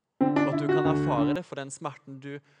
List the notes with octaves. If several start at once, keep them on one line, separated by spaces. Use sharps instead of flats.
D3 C4
D4
D3 E4
F#4
D2
D3